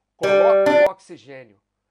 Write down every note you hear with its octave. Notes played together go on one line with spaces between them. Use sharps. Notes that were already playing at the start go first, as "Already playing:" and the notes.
G3
D4